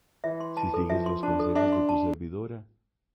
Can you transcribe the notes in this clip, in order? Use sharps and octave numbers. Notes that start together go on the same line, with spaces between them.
E3 E5
C6
A5
A4
F3 E5
C6
D4 A5
A4
D4 E5
C6
A5